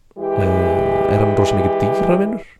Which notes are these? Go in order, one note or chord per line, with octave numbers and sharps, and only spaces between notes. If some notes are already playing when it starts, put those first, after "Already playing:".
E3 G#3 G4